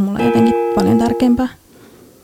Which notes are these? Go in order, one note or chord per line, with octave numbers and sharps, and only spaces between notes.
F4 A#4 G#5